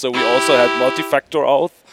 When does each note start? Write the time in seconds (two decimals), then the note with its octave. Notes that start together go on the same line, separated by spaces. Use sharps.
0.13 E4 G4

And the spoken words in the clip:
So we also had multi-factor auth